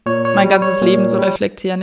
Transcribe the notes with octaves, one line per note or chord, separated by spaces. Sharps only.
A#2 C#5
C#5
G3
C#5
A#2
G3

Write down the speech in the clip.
mein ganzes Leben zu reflektieren.